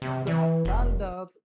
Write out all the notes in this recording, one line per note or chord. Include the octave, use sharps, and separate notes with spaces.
C3
E3
F1